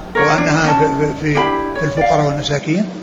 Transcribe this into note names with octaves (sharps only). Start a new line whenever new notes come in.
A#4 C#5 D5
D4
C#4 D#4 A5
D4 E4 G4 B5
C#5
D5 F5